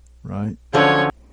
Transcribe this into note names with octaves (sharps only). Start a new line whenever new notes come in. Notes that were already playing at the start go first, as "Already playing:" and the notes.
D3 F3 F#3 C#4 C#5